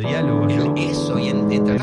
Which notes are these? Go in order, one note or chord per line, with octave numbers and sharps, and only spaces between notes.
E2
D3
D3
A3
E2
E2
G#2
G#2
G#3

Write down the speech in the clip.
diálogos, en ¿no? eso y en, en tratar